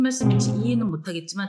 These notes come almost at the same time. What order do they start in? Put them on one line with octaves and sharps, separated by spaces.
C4 B2 G#3